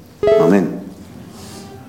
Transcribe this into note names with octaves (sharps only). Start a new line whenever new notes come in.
G#4 A4 E5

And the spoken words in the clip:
Amen.